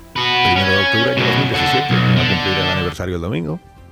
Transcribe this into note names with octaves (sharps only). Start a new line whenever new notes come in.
F#4 B4
C#4
F#2 B2
A4 F#5
B1
D3